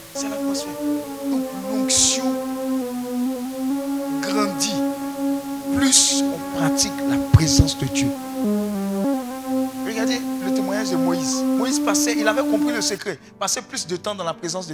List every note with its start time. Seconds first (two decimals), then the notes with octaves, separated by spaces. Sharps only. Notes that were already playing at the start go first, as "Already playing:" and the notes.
0.15 C#4
0.59 D4
1.04 C#4
1.34 C4
1.63 C4
2.81 B3
3.26 C4
3.36 B3
3.45 C4
3.70 C#4
6.37 C#4
8.15 C4
8.44 G#3
8.75 G3
9.04 C#4
9.14 C4
9.22 B3
9.31 C4
11.72 D4
12.15 D4
12.60 D4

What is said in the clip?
C'est l'atmosphère. Donc l'onction grandit plus on pratique la présence de Dieu. Regardez le témoignage de Moïse. Moïse passait, il avait compris le secret, passait plus de temps dans la présence de